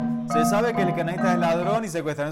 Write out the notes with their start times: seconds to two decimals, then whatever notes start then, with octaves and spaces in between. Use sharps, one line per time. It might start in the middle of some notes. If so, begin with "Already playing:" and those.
Already playing: D#3 A#3 D#5
0.30 F3 A#3 F5
0.74 D#3 G3 C4 F5
1.18 F3 A#3 D#5
1.62 D#3 F5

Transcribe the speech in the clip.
Se sabe que el cananita es ladrón y secuestrador.